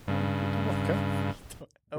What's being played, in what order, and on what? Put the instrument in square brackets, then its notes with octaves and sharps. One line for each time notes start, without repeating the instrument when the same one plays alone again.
[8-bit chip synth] G2 C#3